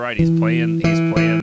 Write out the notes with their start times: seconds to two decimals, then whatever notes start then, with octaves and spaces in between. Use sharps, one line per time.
0.19 E3
0.84 E3
1.16 E3